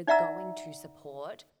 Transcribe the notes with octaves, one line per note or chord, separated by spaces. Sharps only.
D#4 D5 E5 F#5 A#5 E6